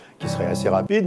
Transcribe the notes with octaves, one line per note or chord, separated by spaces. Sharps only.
G2 C3 E3 C#4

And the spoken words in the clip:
qui serait assez rapide.